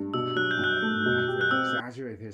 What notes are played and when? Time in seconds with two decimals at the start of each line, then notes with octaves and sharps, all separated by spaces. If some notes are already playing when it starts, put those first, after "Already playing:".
Already playing: G2
0.14 B2 E6
0.36 F#3 F#6
0.51 G6
0.59 F#3 F#6
0.82 A3
1.06 B2
1.28 G4
1.41 F#6
1.51 C4 E6